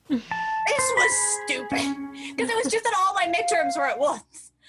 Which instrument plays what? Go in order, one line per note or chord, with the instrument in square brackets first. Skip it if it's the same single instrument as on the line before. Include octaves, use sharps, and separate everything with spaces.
[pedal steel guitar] A5
C5
B5
G#4
C#4
[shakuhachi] F5